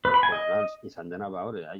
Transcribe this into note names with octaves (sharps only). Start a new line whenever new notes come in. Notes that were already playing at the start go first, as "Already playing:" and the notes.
B4
B5
G#5
D#5